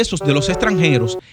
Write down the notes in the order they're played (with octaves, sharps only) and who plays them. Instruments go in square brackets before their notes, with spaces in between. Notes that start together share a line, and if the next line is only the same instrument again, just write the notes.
[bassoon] G3
[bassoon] F#3 [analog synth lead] A4
[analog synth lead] F#4